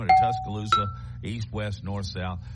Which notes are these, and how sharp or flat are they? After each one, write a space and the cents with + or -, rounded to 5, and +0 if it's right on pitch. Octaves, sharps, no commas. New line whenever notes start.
F#5 +30
E6 +25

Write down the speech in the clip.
and Tuscaloosa, east, west, north, south,